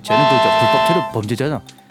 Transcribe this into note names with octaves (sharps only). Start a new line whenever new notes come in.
E5 A5 C6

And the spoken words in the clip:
쟤는 그저 불법 체류 범죄잖아